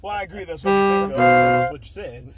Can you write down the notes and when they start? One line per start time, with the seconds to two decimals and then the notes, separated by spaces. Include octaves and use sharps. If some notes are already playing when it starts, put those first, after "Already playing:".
0.65 G3
1.17 B2 C5 F5